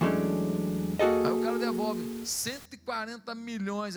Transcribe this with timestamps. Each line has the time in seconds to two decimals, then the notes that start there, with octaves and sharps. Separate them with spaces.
0.01 E3 F#3 G#3 A3 C#4 D4
0.99 A#3 F#4 G#4 A4 D#5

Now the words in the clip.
Aí o cara devolve 140 milhões.